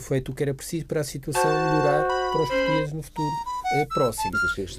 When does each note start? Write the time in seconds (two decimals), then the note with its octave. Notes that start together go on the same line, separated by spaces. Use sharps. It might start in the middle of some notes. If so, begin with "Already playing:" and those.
1.35 F#4 C5 A5
2.09 B5
2.50 C#4 C5
3.16 A#5
3.45 B5
3.64 F#5
3.90 E6
4.18 A5
4.33 F6